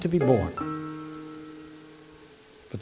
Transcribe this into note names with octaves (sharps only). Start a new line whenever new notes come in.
D4 G#4
D#3 E6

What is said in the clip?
to be born, but